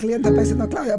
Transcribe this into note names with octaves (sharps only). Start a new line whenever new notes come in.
E2 C#3 E3 G#4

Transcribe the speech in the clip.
cliente para decirnos, Claudia,